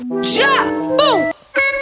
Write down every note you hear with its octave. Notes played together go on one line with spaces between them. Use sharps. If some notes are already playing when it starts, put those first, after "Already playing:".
Already playing: B3
E3 G4
G2 A4
D#4
E3
C5
D#4 D#5
E5